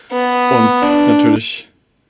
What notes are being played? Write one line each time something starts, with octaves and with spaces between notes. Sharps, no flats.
B3
D4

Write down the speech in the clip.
Und natürlich